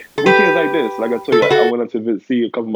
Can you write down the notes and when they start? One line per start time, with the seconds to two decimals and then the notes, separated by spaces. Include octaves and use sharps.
0.18 A4
0.26 G4 B4
1.32 A4
1.42 B4
1.50 F#4 A4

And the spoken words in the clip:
weekends like this, like I told you, I went up to visit, see a couple